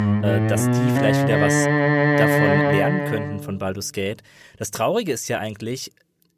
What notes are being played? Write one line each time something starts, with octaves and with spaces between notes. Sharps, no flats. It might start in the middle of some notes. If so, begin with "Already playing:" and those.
Already playing: G#2
A2
B2
C#3
D3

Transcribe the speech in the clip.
äh, dass die vielleicht wieder was davon lernen könnten von Baldur's Gate. Das Traurige ist ja eigentlich,